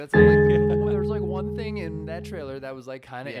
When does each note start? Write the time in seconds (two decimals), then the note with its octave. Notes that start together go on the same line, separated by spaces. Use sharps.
0.14 E2 D3 G#3 G#4 G#5 A6